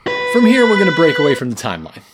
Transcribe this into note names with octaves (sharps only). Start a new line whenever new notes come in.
B4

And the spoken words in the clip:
From here we're going to break away from the timeline.